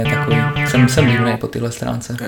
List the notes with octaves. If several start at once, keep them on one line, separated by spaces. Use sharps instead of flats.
D3
D3
D3
C3
A2
B2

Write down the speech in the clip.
je takový, jsem, jsem divný po tyhle stránce.